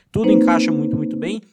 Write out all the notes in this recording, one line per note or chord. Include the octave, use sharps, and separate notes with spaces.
A#3 C4 D#4 B4 C5